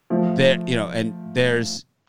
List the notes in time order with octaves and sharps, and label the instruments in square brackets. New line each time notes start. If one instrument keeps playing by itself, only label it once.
[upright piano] F3 A3